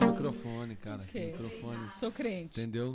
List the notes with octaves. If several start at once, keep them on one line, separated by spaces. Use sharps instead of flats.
G3 A#3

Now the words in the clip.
o microfone, cara. Okay. Microfone. Sou crente. Entendeu?